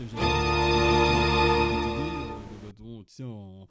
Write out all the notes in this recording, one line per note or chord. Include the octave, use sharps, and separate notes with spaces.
D2 D4 F4 A#4 A5 D#6